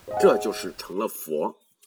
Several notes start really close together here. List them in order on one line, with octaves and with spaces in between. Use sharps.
C5 D#5 G#5 F#5 G#4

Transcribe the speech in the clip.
这就是成了佛。